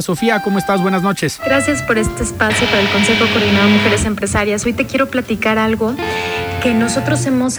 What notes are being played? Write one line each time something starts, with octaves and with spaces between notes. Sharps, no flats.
G5
E5
F4
G#2 E4
F4 A4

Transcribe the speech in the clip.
Sofía, ¿cómo estás? Buenas noches. Gracias por este espacio para el Consejo Coordinador de Mujeres Empresarias. Hoy te quiero platicar algo que nosotros hemos